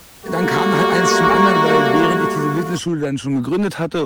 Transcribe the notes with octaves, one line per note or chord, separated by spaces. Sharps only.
G3 A3 A#3 F#4